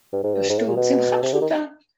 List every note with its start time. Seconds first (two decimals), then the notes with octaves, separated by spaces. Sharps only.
0.13 G2
0.24 G#2
0.35 G2
0.50 G#2
0.58 A2
0.68 A#2
0.77 B2
1.23 C3
1.33 D3
1.42 D#3